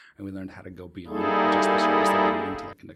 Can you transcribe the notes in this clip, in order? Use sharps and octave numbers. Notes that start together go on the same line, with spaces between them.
G3 A#3 D#4 E4 G#4 A4